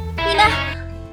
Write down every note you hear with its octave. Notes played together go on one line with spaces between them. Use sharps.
E4
D#4
C#4